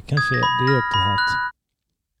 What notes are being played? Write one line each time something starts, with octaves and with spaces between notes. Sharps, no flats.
D#6 G#6
A#6
B5
F6 A#6
B5
F#6